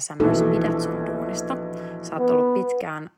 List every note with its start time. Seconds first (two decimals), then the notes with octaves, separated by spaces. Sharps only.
0.20 A#1 B2 E3 A4
2.19 B3